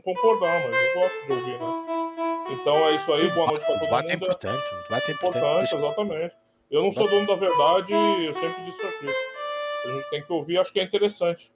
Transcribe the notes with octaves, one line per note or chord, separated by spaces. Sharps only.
B4
C5
C5
A4
F#4
E4
E4
E4
F#4
G4
D5
E5
D5
D5
E5
D5
B4
E4
F#4
A4
C5
D5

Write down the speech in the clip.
concordar, mas eu gosto de ouvir, né? Então é isso aí. Boa noite para todo mundo. O debate é importante. O debate é importante. importante exatamente. Eu não sou dono da verdade, eu sempre disse isso aqui. A gente tem que ouvir, acho que é interessante.